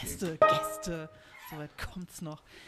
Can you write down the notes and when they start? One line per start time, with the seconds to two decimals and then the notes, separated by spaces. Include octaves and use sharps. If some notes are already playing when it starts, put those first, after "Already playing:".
0.42 D#5